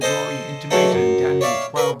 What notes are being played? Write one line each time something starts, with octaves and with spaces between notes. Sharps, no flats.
A4 C5 D#5 G#5
E3 F#3 G#3 A3 A4
F#2
C#5 D5 E5 F5
A#4 B4 B5